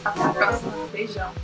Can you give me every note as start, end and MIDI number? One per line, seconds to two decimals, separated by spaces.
0.16 0.30 50
0.16 0.30 52
0.16 0.30 56
0.16 0.30 63
0.16 0.30 65
0.16 0.30 66
0.34 0.44 66
0.34 0.44 72
0.34 0.44 74
0.47 0.56 58
0.47 0.56 61
0.47 0.56 70
0.47 0.56 71
0.47 0.56 77
0.47 0.56 82
0.59 0.69 48
0.59 0.69 51
0.59 0.69 54
0.59 0.69 58
0.73 0.84 63
0.73 0.84 71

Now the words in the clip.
Até a próxima. Beijão.